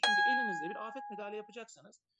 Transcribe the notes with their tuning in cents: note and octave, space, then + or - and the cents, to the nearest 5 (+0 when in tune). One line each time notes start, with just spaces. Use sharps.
G#5 -10